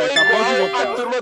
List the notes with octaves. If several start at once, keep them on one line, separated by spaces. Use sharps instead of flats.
G4 F5 A6